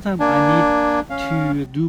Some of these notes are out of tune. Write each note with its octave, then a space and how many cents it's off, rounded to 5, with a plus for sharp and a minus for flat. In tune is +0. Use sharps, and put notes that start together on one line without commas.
A#3 +0 D4 +0 G#5 +0
C#4 +0 F5 +0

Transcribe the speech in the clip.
time I need to do